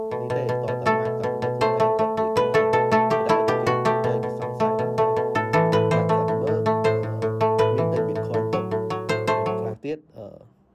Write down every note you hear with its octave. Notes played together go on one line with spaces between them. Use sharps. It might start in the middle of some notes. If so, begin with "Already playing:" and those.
Already playing: A3
B2
B2
B2
B2
A3 A4
B2
B2
B2
A3 C5
A3
A3
A3
B2 B4
A3 A4
B2 A4
A3 A4
A3 G4
A3 E4
B2 G4
B2 F#4
A3 G4
B2
B2
B2
A3
B2
A3
B2
A2 A4
E3 A4
A2 B4
E3 C5
A3
A2
A2
A3
A2 C5
A2
A2
A3
A2 B4
E3
A2
A2
A2
F#3
A2
F#3
A2 C5
A3 C5
F#3